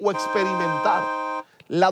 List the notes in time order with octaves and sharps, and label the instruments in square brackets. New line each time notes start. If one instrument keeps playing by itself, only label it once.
[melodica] D#4 C5 G5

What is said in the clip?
o experimentar. La